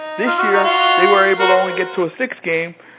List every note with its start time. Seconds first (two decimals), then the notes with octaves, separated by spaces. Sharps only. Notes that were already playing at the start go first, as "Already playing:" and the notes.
Already playing: D#4
0.27 F4
0.39 F#4
0.51 D#4 F#4
0.64 F4 F#4
1.38 F#4 A#4
1.48 C5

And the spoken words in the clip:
This year they were able to only get to a sixth game.